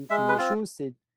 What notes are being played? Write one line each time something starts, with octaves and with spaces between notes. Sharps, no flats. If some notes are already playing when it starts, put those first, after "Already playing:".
G#3 E5
B4
C4 F4